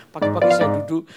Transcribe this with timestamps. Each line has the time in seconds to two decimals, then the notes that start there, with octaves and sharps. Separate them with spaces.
0.22 G#2 D5
0.41 F3 B3 F4 D5
0.51 F5
0.61 G#2 D5